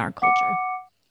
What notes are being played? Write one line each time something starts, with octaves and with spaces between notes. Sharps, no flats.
F#5 D6 C#7